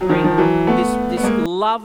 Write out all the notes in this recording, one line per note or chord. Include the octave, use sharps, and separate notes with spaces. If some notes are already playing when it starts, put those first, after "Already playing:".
F#3
D#3 F3
D#3 F3
E3 F#3
A3 B3
B3
G#3 A#3